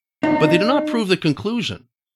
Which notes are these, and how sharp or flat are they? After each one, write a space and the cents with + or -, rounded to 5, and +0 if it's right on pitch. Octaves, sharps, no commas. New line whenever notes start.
D#4 -35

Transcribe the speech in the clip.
but they do not prove the conclusion,